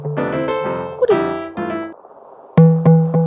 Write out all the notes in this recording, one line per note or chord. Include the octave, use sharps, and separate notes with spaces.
F2 C3 F3 A3 B3 D4
C4 E4
A4 C5
F2 C3 G3
F2 D3 G3 E4 G4
G2 E3 A3 F4
E4